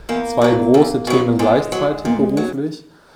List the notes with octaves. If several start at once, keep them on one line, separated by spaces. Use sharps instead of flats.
E2 A#3
B2 F#3
E2
B2 F#3
A#2 G#3
F#3
A#2
F#3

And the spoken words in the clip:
zwei große Themen gleichzeitig Mhm. beruflich.